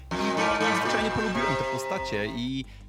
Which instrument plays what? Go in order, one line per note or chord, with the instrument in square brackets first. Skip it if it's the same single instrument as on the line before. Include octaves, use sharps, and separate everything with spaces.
[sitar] F2
G#2
G#2
A#2
C3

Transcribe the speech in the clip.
i zwyczajnie polubiłem te postacie i